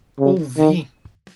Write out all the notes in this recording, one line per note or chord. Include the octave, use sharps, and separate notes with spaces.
C#3
D#3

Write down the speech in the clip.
ouvi,